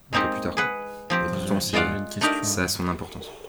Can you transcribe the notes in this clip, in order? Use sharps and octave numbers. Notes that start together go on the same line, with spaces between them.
G#3 A#3 C4 D#4 G4
G#4 B4 F#5
F3 C4 G4
G#3 F4 D5 F5 F#5
A3 D4 D#4 G4 A#4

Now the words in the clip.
un peu plus tard. quoi. Et Attends, pourtant, j'avais- c'est, J'avais une question. ça euh, a son importance.